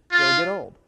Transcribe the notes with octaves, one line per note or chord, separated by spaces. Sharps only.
F4